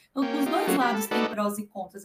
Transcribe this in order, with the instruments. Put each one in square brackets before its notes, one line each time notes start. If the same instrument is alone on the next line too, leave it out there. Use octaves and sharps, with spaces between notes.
[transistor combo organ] A#3 C#4 G5
D#4 F4 G4
F#3 A3 A#3 C#4 F4 F#4
G4 B5
A4
A3 D#4 F#4 A4 B4 D5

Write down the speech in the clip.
Então, os dois lados têm prós e contras.